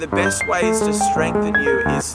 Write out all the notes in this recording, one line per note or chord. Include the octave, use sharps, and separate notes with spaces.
G2
G6
C7
A3
G#3
G5
A#1
G#3
G#6
A#4
D2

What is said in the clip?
the best ways to strengthen you is